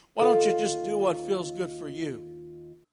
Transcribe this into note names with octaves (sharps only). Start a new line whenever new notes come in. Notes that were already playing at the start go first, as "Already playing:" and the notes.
D#2 F4 A4